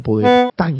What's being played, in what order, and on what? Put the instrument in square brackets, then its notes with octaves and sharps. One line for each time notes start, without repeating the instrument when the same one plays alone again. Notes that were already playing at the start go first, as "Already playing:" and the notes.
[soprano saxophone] B3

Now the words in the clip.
poder tan